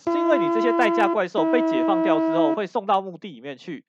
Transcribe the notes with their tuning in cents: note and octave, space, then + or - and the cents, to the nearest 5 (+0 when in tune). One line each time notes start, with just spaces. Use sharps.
E4 +45
E4 -30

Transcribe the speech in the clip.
是因为你这些代价怪兽被解放掉之后，会送到墓地里面去。